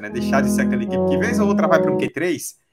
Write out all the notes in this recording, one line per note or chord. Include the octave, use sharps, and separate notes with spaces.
E2 B2 G#3
F#2 E3 F#3
G#3
G#2 E3 F#3